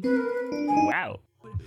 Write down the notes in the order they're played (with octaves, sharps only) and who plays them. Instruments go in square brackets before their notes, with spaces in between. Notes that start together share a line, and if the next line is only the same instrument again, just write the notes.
[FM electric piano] C4 [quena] B4
[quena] A#4
B4
[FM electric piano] D4
[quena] G#5
[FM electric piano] D#4